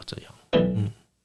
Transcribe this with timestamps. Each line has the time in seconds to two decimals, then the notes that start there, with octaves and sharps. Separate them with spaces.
0.53 B1 A2 E3 G3 B4